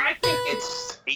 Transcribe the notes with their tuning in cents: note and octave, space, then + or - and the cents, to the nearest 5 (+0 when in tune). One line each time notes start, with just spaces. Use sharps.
B4 -5